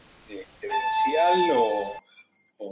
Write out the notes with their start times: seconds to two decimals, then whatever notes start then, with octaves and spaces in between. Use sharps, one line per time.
0.71 A5